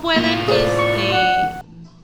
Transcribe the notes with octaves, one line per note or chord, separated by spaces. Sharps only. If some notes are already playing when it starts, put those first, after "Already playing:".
A2 A#3 F4
G#4 C5 D5
C#6
F#5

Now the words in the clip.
pueden este,